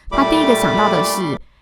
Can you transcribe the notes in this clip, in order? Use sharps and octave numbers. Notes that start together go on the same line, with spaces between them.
A#2 G3 A3 B5 D6